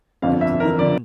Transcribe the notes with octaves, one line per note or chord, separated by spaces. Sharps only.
G1 F2 D3 F3 F5
E5
A#4
D3 F3 D5